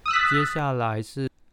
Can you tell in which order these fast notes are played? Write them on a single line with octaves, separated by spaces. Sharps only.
D#6 E6 F#6 B6 A6